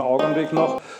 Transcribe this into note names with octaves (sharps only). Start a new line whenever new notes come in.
D#4
C4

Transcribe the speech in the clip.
Augenblick noch.